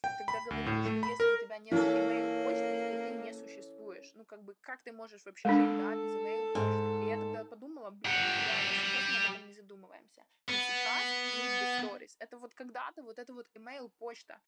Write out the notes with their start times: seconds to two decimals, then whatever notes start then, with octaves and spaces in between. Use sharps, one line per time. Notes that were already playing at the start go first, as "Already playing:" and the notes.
0.04 G5
0.28 B5
0.50 D2
0.66 A2
0.85 A3
1.03 B5
1.20 A#4
1.71 E3 A#3 C#4 A4
5.45 G#3 D4 A4
6.55 G#2
8.05 G3 F#5
10.49 B3